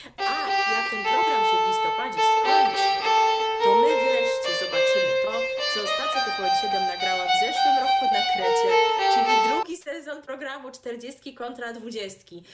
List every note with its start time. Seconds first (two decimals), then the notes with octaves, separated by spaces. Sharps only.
0.19 G4
0.48 G4
1.05 A4
2.17 A4
2.46 G4
2.74 G4
3.02 A4
3.60 A#4
3.88 C5
4.44 D5
4.73 C5
5.30 C5
5.59 D5
5.87 D#5
6.15 G5
6.44 G5
6.72 G5
7.00 F#5
7.28 F#5
7.56 G5
7.85 G5
8.14 F#5
8.42 A#4
8.70 A4
8.99 G4
9.27 A4